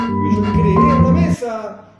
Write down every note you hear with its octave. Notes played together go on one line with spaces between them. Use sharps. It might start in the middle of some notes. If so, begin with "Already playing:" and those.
Already playing: A#3 B5
G2
G#3
E2
A#3 C6
F2